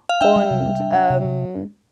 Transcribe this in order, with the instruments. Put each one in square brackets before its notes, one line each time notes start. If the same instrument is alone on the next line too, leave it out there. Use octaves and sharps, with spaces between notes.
[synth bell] F5
[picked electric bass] D4 [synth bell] E5 G5
[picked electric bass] G3
C3
G3
D4
D4
C3
C3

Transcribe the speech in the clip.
und ähm,